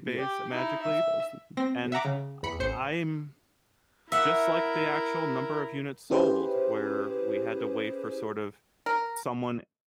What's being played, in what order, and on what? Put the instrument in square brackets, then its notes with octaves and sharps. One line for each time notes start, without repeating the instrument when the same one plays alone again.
[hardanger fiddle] G4
D#4 E4
E5
[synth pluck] C4 A#6
E5 F#5 A#5 D6
C#3
E2 B5 C#7
A1 C5 C#7
[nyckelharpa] E4 A#4 [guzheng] E5 F#5
[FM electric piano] C#4 E4 G4 G#4 B4 C5
[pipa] A#4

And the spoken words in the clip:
base at Magic That's Leap. what I was thinking. And I'm just like the actual number of units sold, where we had to wait for sort of someone